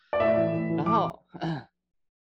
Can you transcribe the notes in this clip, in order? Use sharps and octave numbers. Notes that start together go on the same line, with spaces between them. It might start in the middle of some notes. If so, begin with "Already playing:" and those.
D5
A2 E5
E3
A2
E3
D6